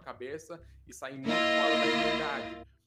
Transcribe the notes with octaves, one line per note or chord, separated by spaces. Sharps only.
A#3 E4 F4 D#5